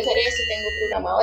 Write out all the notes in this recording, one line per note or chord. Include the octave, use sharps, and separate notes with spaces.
F#7
B6
A#6
F7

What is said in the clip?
hacer esto, tengo programado